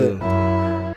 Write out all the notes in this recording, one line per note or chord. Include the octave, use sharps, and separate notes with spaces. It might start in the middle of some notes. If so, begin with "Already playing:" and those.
F#2 E4